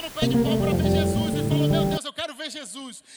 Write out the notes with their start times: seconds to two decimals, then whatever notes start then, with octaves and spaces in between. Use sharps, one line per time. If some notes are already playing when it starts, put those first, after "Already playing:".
0.22 C3 A#3
0.34 A#3
0.41 C3
0.47 A3
0.59 F1 G3
0.72 F3
0.78 F2
0.85 G3
0.97 A2
1.15 A2
1.33 D3
1.52 D3
1.70 A1 G3